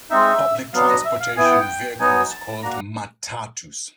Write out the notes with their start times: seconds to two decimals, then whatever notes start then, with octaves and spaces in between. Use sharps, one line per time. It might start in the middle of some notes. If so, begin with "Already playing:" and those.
0.10 G#3 C4 D#4 E5
0.73 F#3 B3 D4 F5
0.89 D#5
1.05 E5
1.20 F5
1.36 B3 E4 G#5
1.44 G5
1.51 F#5
1.60 G5
1.99 F#3 B3 D#4 F#4 G#5
2.30 A5
2.62 A#3 D4 F#4 A#5